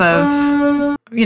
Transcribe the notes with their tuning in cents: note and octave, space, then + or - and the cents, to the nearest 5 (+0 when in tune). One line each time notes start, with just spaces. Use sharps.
D4 -35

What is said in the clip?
of, you